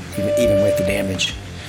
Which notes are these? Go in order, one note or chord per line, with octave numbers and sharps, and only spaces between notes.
D5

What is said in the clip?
even, even with the damage.